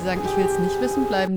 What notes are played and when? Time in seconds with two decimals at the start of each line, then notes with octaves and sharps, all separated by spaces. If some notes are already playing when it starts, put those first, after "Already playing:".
Already playing: F2 D3 G#3 B3 D4 G#4
0.16 G#4
0.25 G4
0.44 G4
0.83 G#4